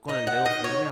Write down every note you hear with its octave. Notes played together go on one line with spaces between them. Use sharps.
D#4 D#5
F#5
D#3 D#5
C#5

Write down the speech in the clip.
con el dedo firme a